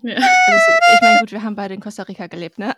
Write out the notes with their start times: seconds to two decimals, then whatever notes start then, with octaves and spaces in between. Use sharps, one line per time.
0.22 G5
0.27 F#5
0.52 E5
0.81 F5
1.01 F5